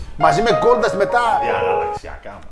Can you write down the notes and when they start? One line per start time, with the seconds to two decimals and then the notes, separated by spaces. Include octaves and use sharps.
0.20 F5
0.50 D#5
0.75 D#5
0.79 C#5
1.09 A#5
1.24 G#5
1.39 C#5
1.49 B4
1.58 A#4
1.68 G#4